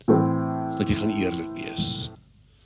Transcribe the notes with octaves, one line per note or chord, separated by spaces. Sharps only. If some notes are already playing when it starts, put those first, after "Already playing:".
A2 E3 A3 C4